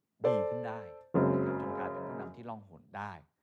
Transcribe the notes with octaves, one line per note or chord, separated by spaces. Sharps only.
A4 C5 D5
F#1 F#2 C#3 G#3 C4